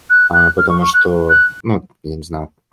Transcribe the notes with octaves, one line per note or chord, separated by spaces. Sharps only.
F#6
F#6
F6
C#6
C#6
F#6
F#6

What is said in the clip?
а, потому что, ну, я не знаю,